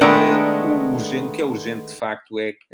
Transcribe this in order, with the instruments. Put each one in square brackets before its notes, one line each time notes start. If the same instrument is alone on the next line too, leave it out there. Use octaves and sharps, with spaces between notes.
[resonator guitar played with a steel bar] D#3 G#3 A3 B3 D4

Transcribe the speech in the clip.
o, urgente, o, que é urgente, de facto, é